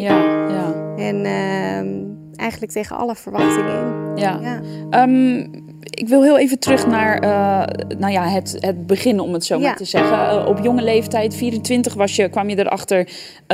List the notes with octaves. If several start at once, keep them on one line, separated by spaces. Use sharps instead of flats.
D#3 G#3 D#4 G4
D#3 G#3 D#4 G4
G2 D#3 G#3
G2 D#3 G#3 D#4 G4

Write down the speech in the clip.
Ja, ja. En uh, eigenlijk tegen alle verwachtingen in. Ja. ja. Um, ik wil heel even terug naar uh, nou ja, het, het begin, om het zo maar te zeggen. Uh, op jonge leeftijd, 24, was je, kwam je erachter